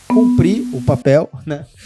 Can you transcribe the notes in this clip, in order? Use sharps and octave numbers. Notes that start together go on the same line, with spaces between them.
B3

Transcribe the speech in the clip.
cumprir o papel, né?